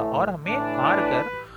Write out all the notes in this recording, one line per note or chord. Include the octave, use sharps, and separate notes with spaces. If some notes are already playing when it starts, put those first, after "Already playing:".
Already playing: A2 E3 A3
A2 E3 D4
B4